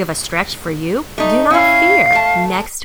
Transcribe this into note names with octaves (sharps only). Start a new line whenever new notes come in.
A3 D#4
C#4 E4 F5
A3 A5